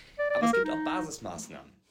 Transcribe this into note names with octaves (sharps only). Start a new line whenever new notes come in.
D5
D5
A#3
A#4
D#4